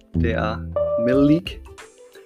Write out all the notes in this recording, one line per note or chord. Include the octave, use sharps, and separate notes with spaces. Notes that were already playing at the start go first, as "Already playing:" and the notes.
E2
D5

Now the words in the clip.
der Mill League.